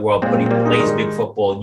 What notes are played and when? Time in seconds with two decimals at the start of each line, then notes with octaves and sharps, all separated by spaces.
0.22 A#2 G#3 C4
0.46 C4
0.51 G3 A#3
0.65 G#3 D#4
0.80 D#3 G3